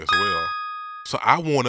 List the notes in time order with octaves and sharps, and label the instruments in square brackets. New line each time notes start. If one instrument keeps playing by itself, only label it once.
[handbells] D#6 G#6